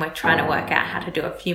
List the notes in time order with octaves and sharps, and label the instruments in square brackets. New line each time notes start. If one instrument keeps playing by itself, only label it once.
[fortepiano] F2 G#2 F3 B3 F4 G#5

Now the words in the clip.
we're trying to work out how to do a few